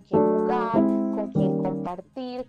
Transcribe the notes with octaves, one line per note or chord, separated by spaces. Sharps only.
F#3 A3 D4
G#3 C4 E4
D#3 G3 A#3 C#4